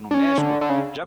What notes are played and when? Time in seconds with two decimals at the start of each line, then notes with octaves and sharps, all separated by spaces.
0.11 D4
0.14 C#4
0.38 D3
0.61 D3
0.70 C#3